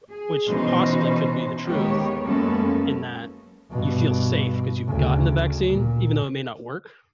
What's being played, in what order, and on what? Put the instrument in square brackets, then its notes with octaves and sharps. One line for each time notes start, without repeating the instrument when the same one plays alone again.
[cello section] G#4
B2 E3 B3 C#4 D#4 C5
D#2 D#3 G#3 B3 G4 C#5
F#2 G#3 A#3 B3 C#4 A4
[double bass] G2 B2
D2 C#3
A#2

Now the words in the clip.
which possibly could be the truth in that you feel safe because you've gotten the vaccine, even though it may not work,